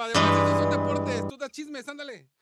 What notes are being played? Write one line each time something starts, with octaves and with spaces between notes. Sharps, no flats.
G2 E3 G#3